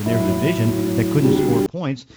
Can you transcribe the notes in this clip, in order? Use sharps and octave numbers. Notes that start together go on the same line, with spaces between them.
A2 F#3 E4
A2 F#3
D2 D3 G3